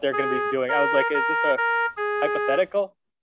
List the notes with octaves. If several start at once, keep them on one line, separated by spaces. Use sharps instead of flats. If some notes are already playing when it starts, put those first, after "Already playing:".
G#4
A#4
A#4
A#4
G#4